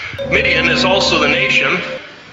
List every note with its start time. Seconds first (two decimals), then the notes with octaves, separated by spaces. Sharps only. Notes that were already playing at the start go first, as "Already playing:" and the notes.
0.19 D2 C#3 B3 C5 C#5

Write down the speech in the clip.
Midian is also the nation